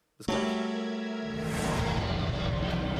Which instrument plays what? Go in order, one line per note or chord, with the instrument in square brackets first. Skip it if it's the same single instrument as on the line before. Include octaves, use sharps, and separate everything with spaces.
[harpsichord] F#3 G3 [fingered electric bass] A3 [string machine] A#4 E5 G#6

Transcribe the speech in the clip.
Bis gleich.